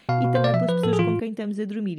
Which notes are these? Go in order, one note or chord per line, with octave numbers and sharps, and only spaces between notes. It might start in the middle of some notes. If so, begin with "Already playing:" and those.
B2 F5
B2
B2 C5
D5
F3 E5
F3 B4
A2 A4
G#4
E3 F4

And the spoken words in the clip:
e também pelas pessoas com quem estamos a dormir.